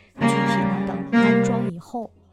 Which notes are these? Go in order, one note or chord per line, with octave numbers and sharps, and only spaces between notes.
C#3 G3 A#3
C3 G3 A#3